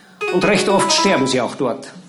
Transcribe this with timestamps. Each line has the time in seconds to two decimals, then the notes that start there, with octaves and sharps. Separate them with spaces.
0.21 G#4
0.28 F#4
0.42 G#4
0.55 F#4
0.69 F#4
0.79 E4
0.89 D#4
0.98 E4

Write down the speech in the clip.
Und recht oft sterben sie auch dort.